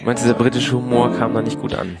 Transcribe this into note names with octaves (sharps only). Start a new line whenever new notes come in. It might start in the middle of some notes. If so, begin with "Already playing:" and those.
A3 C#4
D3
F3 A3 C4 D#4
D3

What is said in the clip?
Meinst du, dieser britische Humor kam da nicht gut an?